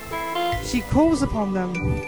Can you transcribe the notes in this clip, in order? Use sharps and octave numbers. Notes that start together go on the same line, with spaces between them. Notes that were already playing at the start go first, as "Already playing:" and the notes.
E4
F4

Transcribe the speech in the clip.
She calls upon them.